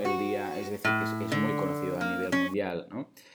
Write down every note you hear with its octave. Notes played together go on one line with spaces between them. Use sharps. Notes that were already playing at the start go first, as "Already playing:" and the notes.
F#4
A2
D3
A#3
C#4